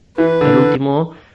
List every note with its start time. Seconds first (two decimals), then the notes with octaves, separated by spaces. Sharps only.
0.18 E3 B4
0.41 D3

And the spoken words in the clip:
El último,